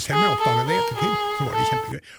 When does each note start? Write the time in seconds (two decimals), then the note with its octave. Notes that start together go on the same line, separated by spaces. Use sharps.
0.13 G#4
0.41 A4
0.68 A#4
0.97 G#4
1.54 A4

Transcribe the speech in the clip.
Selv om jeg oppdaga det i ettertid, så var det kjempegøy.